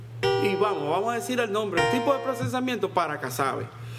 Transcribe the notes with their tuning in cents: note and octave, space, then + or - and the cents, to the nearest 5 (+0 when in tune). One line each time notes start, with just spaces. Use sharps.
G4 +0 B4 -45
F4 +0 A#4 +0 G5 +0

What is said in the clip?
Y vamos, vamos a decir el nombre, el tipo de procesamiento para casabe.